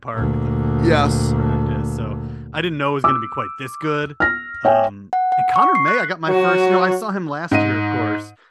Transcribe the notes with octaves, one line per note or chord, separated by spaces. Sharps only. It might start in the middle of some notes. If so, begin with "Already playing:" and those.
D2 A#2
D6 E6
F6 A#6
C#5 E5 G5 G#5
F#5
F#5
C#6
C7
F#6
F#3 F#4
G#2 D#5 D#7